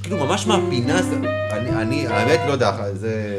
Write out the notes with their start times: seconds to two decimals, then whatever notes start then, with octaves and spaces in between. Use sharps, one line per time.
0.11 D5
0.44 F#3 F4
0.82 C4 D4
1.23 D#5
1.66 E4
2.09 B4 F5